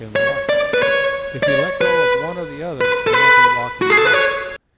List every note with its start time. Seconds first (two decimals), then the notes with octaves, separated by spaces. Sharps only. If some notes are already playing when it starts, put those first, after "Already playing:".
0.16 C#5
0.49 D5
0.74 B4
0.83 C#5
1.43 D5
1.48 C#5
1.81 B4
2.81 B4
3.07 A4
3.13 B4
3.82 F#4
3.90 G#4
3.97 A4
4.05 B4
4.14 C#5